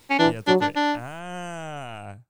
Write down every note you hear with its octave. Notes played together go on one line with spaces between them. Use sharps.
C#4
E3 D4
F#3 D4
D4
D4